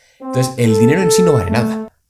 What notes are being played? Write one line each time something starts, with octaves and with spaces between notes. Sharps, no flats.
C4
A4
A3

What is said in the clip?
Entonces, el dinero en sí no vale nada.